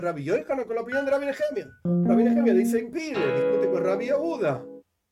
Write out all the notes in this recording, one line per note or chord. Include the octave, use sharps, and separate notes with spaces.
F#6
F3
A#3
E3 G#3 C#4 E4 A#4 C#5